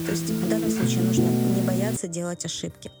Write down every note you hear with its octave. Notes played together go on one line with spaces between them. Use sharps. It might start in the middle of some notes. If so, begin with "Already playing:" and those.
Already playing: E3
E3
A3
E3
A3
B2
A3
B2